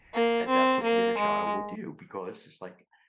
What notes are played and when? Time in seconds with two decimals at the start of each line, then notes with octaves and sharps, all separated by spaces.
0.14 A#3
0.48 C4
0.83 A#3
1.18 G#3